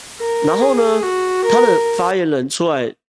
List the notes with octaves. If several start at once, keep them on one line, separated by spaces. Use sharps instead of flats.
A#4
G#4
F#4
A#4